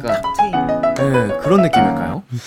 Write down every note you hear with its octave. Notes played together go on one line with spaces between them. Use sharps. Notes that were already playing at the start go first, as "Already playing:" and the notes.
Already playing: C#3
E5
B5
G#5
C#3 E3 B3 F#5
D#5
E5
C#5
B4
C#5
C#5
E5
F#2 D#3 A#3 C#4 F#5